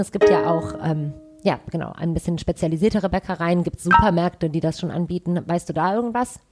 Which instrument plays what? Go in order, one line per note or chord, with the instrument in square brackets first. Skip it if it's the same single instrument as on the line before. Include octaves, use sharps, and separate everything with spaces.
[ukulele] D#4 G#4 D#5
[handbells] A#5 E6 G6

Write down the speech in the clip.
Es gibt ja auch, ähm, ja, genau, ein bisschen spezialisiertere Bäckereien. Gibt es Supermärkte, die das schon anbieten? Weißt du da irgendwas?